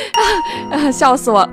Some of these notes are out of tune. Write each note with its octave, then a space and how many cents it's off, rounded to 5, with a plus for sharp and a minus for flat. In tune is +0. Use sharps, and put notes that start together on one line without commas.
A#5 +5